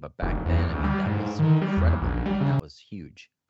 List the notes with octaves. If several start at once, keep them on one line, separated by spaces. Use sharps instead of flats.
F1
E2
D2
G3
G#2
D#3
G3
E2
A#1
G3
C#3